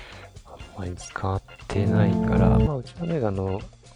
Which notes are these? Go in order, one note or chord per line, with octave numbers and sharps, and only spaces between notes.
A2 F3 A3
B1 G2